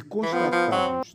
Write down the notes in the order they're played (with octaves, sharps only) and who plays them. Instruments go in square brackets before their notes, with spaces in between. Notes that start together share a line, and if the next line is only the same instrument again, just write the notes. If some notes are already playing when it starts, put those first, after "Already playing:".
[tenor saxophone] E3
[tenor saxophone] F3 [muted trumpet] B3
[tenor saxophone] F3
[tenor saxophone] F#3 [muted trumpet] C4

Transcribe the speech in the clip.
constatarmos